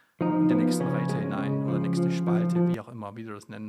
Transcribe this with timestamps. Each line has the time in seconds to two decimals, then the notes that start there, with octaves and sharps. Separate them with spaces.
0.21 F3 D#4
0.50 F3 B3
0.80 C#3 C#4
1.09 G#3 C#4
1.38 C#3
1.68 F3
1.97 F3
2.27 F3
2.56 F3